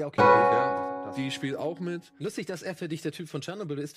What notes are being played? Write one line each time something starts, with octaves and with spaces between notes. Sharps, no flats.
C#4 F#4 B4